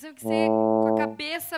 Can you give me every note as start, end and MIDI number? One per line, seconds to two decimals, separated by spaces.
0.24 1.11 45